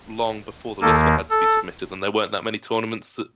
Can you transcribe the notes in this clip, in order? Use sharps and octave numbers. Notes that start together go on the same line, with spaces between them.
D#2 D#3 A#3 A4
A4